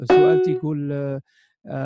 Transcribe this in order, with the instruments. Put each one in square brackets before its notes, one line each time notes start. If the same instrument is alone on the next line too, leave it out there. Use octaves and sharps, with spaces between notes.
[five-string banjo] F#4